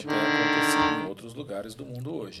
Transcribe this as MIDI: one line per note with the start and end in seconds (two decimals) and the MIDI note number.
0.04 1.07 50
0.04 1.07 51